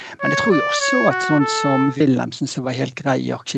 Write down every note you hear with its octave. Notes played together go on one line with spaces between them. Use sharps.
C#5
D5
C#5
F#4
A4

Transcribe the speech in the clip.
men jeg tror jo også at sånn som Wilhelmsen, som var helt grei i aksje